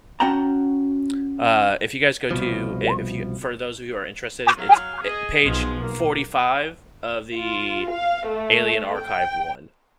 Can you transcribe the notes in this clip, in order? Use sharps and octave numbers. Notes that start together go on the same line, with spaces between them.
C#4 F#4 F#5 G5 A5 A#5
C2 F2 B2 F3
F#3 F5
G#4 D#5
B1 F3 G#3
A#3
F4
F5
A3
G5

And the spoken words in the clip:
Uh, if you guys go to if you for those of you who are interested, it's page forty-five of the Alien Archive one.